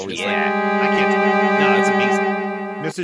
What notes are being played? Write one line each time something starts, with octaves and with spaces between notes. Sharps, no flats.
G3 G#3 G4